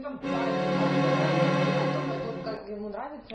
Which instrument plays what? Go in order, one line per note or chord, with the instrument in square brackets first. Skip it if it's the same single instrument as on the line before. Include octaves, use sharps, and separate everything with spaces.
[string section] D3 E3 F#3 C#4 F#4 C5